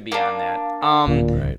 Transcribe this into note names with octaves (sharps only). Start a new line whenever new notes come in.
A#3 D4 F5
D1 A#2 D3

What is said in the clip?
be on that. Um, Right.